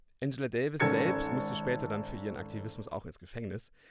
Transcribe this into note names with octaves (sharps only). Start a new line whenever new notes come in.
G#1 C#4 A4 G#6 C#7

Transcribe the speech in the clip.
Angela Davis selbst musste später dann für ihren Aktivismus auch ins Gefängnis